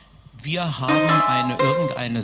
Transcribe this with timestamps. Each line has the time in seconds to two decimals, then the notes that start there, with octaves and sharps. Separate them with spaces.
0.88 D#4 C5
1.09 D5 E5 G#5 C6
1.59 C5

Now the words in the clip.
wir haben eine irgendeine